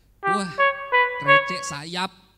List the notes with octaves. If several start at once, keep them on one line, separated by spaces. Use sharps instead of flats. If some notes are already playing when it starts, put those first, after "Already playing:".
G4
C#5
B4
C#5